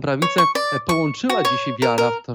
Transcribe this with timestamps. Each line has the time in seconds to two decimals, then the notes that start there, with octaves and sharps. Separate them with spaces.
0.22 C#5
0.38 C#6
0.55 D5
0.89 C#6
1.29 F#4
1.45 C#5
1.82 A#4
1.98 A#4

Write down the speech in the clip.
Prawicę połączyła dzisiaj wiara w to,